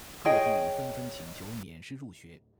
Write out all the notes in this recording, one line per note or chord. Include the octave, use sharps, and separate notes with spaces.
G#4 C#5 D#5 G5